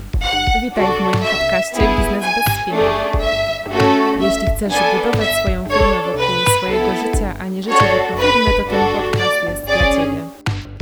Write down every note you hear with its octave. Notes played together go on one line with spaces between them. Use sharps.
F#5
D4 F#4 A4
E5
B3 E4 G#4
G#5
A3 D4 G#4
E5
A3 C#4 F#4 A4
E5
B3 D4 A4 G#5
E5
D4 A4 C#5
B4
B3 E4 A4
D4 F#4 A4 C#5
B4
D4 F#4 A4
D5
C#4 G#4 D5